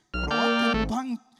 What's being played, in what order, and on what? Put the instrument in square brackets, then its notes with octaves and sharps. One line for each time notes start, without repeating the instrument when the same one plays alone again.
[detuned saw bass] B1 [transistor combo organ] F6
[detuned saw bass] A#3 [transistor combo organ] D5 G5 F6
[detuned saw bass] G#1 [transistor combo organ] A3